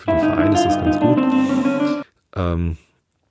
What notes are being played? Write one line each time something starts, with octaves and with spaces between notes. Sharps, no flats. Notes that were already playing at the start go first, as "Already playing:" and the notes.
G2 E4
D3 D#4
D3 E4
G2 F4
G2 D#4
D3 D#4
D3 D4
G2 C4
G2 C4
D3 C#4
C4
D3 C#4
D4